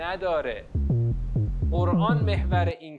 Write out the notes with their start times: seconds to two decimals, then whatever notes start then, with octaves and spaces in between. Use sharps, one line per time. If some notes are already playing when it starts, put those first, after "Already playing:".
0.75 C#2
0.90 A#2
1.12 E1
1.36 G#2
1.47 F1
1.62 C#2
1.78 F#2
1.93 E3
2.09 D3
2.21 F2
2.37 C2
2.53 F#2